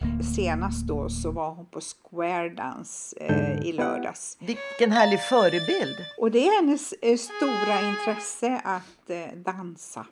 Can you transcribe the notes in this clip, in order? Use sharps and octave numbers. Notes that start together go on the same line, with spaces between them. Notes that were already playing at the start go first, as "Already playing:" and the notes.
D1 D2 A#3
E2 G#2 D3 A4 G6
B3 E4 G4 F#5
C#5
D5 F5 A#5 A6
G#4 G#5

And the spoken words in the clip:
Senast då så var hon på Square Dance eh, i lördags. Vilken härlig förebild! Och det är hennes eh, stora intresse att eh, dansa.